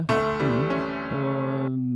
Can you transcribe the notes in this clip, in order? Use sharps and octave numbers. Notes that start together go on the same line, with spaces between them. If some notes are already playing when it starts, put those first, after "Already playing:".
D2 A3
E3 G3
C#4